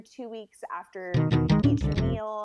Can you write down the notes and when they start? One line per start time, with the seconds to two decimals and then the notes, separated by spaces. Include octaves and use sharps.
1.14 B2 D#3
1.31 E2 B2 D3 D#3
1.48 C2 D#3 F3 G#3
1.63 D2 A2 C#4 D4
1.81 C2 D3
1.96 G1 F2 A2 C3